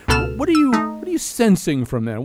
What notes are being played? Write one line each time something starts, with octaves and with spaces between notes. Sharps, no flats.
C#2 B2 B3 A4 F6 E7
E6
A3 D#4